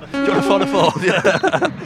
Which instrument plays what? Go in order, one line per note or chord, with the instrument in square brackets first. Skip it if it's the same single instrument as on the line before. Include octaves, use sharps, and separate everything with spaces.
[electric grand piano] C#4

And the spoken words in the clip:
Do you want to phone a phone?